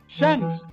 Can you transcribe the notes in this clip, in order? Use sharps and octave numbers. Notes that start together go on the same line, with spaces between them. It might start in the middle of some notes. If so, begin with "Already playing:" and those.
E3
E3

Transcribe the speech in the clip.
Jean,